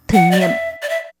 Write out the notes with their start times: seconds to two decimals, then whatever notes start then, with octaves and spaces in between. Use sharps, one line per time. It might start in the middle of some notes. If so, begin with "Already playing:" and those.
0.14 F#5
0.31 D5
0.41 E5
0.83 D5
0.89 E5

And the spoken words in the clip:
thử nghiệm.